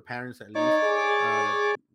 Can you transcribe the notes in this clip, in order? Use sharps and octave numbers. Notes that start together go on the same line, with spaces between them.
D#4 C#5 D5 D6
G#4